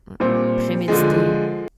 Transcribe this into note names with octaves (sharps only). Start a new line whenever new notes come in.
A#2 G3 C4
D3 F3 G#3